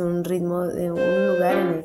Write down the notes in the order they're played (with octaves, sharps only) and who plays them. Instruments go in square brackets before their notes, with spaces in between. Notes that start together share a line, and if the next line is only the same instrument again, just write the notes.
[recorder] C5
[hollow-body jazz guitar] C#4 F4 G4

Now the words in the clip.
a un ritmo de un lugar en el